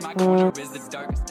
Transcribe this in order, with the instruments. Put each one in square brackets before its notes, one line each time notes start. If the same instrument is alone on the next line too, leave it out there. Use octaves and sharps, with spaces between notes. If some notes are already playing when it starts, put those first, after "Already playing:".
[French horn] F#3